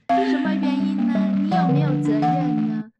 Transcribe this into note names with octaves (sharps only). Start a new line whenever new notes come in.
C4 F5
C4
G3
C4
G3
A#3
G3
G3
F3 F#5
D3
D4
D4
E3 F#5
D4
A3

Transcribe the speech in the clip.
什么原因呢？你有没有责任呢？